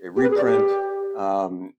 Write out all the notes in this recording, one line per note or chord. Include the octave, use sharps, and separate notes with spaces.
G4
B4
G#4
D5
G4